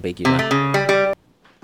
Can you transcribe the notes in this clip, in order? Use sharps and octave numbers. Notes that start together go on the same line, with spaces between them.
C3
A3
C#3
G3
G3